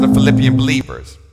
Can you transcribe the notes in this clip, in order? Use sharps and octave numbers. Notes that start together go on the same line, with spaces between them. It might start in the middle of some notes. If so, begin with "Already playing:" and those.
Already playing: G#3 C4
A#2
C3